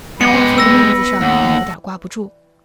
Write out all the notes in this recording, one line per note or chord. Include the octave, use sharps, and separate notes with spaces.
G#3 B3 G4 B4 C#7
E6 A#6
D#2 A3 F#5